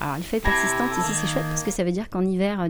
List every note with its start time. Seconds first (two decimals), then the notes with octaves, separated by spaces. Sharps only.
0.44 C3 E4 G4 A5 G#6 A#6
0.91 A4
1.03 D#3 A#3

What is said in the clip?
Alors les feuilles persistantes ici c'est chouette parce que ça veut dire qu'en hiver euh,